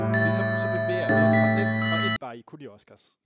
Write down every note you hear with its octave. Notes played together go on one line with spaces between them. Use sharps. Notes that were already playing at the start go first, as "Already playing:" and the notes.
Already playing: A2 G3 E4 G4
A6
A2 A3 G4 A6
B6
A6
E6
B6